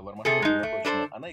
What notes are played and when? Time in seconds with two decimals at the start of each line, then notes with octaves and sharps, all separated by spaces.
0.25 C3 G#4 A4
0.42 G#3 D#4
0.63 A3
0.85 D4 A4 B4 C5